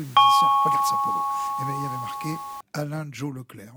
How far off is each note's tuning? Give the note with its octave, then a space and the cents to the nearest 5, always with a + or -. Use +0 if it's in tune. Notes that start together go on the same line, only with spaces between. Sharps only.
G#5 +0 C#6 -10